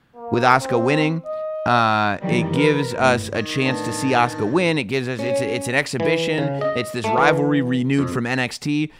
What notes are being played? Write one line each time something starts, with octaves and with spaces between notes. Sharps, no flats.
A#3
C4
D#5
C3 D#3 E3 F#3 G3
A#4 B4
G1 A2
D#3
A2 B3 D4 A5
C#4
E3
C#3
D#5
A3
E3
F2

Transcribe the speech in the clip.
with Asuka winning. Uh, it gives us a chance to see Asuka win. It gives us it's it's an exhibition. It's this rivalry renewed from NXT.